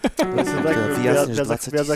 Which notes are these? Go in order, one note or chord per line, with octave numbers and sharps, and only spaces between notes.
F#3
D4
D4
F#3